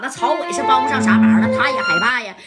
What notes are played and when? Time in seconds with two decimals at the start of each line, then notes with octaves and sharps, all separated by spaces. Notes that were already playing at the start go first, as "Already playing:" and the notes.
0.20 F4
0.59 A4
0.94 A2
1.42 C5
1.80 F6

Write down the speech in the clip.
那曹伟是帮不上啥忙，那他也害怕呀。